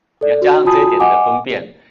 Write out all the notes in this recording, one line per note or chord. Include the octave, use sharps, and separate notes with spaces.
A4 D5
F#4
F4 F#4 G#5 A5 B5 D#6
D#5 F#5 G#5 D6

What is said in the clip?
你要加上这一点的分辨，